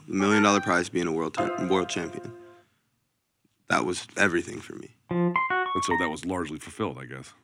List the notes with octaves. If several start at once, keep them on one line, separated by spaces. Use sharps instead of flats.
C#4 G4
A#4 A5
G5
F4 C5 E5 F5 D#6 E6
F3
C6
F#4
C#6
A#5